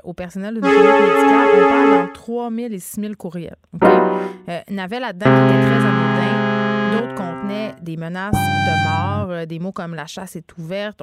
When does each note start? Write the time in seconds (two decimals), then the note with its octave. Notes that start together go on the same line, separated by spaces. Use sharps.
0.62 C#4 G#4 A4
3.82 F#3 G3 B3 D#4 F4 F#4
5.25 C3 G#3
8.33 G2 C#3 F3 G5